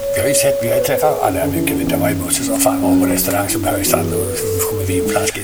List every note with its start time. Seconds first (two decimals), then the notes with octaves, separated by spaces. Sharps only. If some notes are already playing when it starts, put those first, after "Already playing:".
Already playing: C#5
0.68 C#5
0.79 B4
1.03 G#4
1.29 C#3 C#4
1.42 D3
1.55 E3
1.68 D3
1.81 E2
2.26 D4
2.32 C#4
2.83 F#2
3.35 D4
3.47 E4
3.60 D4
3.85 E2 F#4
3.98 G#4
4.11 A4
4.24 B4
4.36 A4
4.87 F#2 A4
5.05 G#2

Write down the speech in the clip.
Vi har ju sett, vi har ju träffat alla här mycket. Vet du. Var ju Musse som fan var på restaurang så behövs han och så kommer vinflaskor.